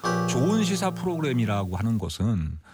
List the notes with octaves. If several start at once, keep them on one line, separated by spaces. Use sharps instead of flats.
A#1 C#4 G4 B4